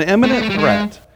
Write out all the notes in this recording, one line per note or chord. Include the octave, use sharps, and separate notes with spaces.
A3
B3
A3
G3
G#3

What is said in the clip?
imminent threat